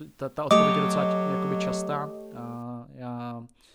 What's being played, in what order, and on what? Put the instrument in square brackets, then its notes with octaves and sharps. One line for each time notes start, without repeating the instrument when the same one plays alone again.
[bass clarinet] F#3 [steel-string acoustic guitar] A3 G4 C#5 [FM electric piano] D#5 [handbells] D6